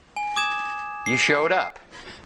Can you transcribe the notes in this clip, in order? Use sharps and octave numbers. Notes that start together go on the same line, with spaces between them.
G#5
D6 D#6 G#6 E7
C7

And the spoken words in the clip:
You showed up,